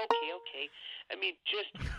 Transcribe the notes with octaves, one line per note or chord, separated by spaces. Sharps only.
A#4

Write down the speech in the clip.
okay, okay." I mean, just